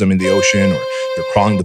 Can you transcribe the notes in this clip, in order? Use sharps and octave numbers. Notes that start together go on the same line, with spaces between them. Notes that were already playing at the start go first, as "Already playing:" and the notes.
C5
C5